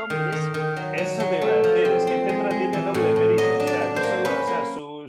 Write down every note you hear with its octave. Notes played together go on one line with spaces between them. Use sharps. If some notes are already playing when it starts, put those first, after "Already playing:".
Already playing: F5
D#3
D#3
D#3
F#3
F#3
F#3
A3
F3
C4
C4
G#3
G#3
E3
A2
A2
F#3 D#5
D4
D5
D4
C5
A#3
C#4 B4
A#3